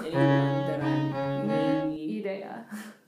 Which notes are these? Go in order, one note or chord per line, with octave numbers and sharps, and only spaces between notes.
C#3 C#4
C#3 D#4
C#3 C#4
D#3 C#4